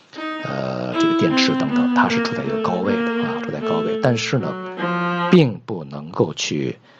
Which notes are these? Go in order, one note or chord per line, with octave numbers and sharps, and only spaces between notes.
D#4
E4
C4
B3
A#3
A3
A#3
A3
F#3
F3